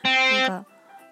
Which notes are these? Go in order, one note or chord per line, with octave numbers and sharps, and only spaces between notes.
C4